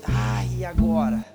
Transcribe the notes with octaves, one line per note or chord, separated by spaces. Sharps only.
B1
E1 A3